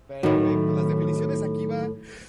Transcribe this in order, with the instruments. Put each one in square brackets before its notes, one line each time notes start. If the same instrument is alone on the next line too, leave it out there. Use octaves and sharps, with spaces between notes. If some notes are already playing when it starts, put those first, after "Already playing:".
[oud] A2 E4 [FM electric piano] D#3 F#3